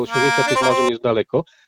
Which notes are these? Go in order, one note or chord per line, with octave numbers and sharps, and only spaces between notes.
A#3
D4
C4
A#3
C4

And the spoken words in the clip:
osiągnięcia tych marzeń jest daleko.